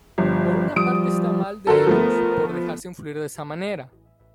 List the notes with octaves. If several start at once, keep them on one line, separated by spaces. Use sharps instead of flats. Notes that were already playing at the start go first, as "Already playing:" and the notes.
G1 F3 G3
F3 G3 D#6 D7
D3 F#4 A4 A#4
F3 A3 B3